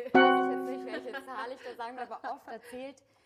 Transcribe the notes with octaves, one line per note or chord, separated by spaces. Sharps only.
C4 F#4 F#5